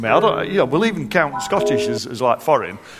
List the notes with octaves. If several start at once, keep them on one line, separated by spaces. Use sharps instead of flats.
D#3 D#4 G#4 D6 F#6 G#6
G#3
G5 A5 B5 C6 E6 F#6
B3 F4 G#4 D#5 E5